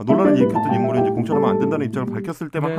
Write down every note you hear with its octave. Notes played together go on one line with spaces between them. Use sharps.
G3 E4 E5
G3 D4 D5
A2 B4
A2 A5
G3 G5
G3 E5
A2 G4 G5
A2
G3 A4 A5
G3
A2
A2
G3
G3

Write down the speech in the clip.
논란을 일으켰던 인물은 이제 공천하면 안 된다는 입장을 밝혔을 때만 네네.